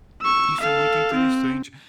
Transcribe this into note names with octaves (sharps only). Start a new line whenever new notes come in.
C#6 E6
A4 F5
C4